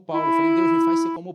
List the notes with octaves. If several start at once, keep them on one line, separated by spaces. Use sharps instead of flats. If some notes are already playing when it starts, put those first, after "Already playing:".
E4